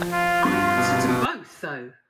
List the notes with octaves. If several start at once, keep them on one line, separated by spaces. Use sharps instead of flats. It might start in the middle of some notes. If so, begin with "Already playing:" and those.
Already playing: F3
F4
G2 F4
B2
C3
B2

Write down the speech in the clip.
I answer to both, though.